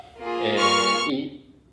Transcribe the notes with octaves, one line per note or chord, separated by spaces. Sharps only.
A#3 F4 G#4
C#6 F6